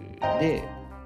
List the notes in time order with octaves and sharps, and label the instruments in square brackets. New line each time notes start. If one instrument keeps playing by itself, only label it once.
[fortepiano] C5 D#5 G5 A#5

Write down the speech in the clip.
で、